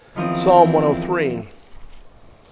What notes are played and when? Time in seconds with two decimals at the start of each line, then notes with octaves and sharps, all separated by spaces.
0.16 E2 D#3 F3 C4 E4 D#6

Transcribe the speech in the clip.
Psalm 103.